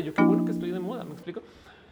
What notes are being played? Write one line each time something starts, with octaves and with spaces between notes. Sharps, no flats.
F3 A#3 D4 E4